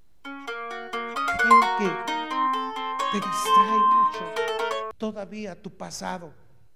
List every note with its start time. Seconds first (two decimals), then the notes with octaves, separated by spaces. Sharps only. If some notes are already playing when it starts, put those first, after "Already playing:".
0.25 C#4
0.48 A#3
0.71 F#4
0.93 A#3
1.16 C#4 D#5
1.28 F5
1.39 A#3 F#5
1.51 C6
1.62 F#4 A#5
1.85 A#3
2.08 D#4
2.31 C4
2.53 A4
2.76 C4
2.99 D#4 C#5
3.22 C4 D#5
3.45 A4 C5
3.68 C4
3.91 D#4
4.14 A3
4.36 A4 A#4
4.48 A4
4.59 A3 A#4
4.71 C#5